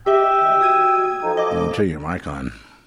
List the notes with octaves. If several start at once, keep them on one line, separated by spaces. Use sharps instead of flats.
G4 D#5 E5 G5 E6
F#4 D#6 G#6 D#7
F3 D#4 A4
F3 D#5 D6